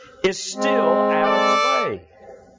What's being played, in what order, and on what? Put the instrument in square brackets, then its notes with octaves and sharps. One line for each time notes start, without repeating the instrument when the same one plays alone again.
[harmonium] G#3 C4
[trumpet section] A4 D5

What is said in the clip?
is still Adam's way.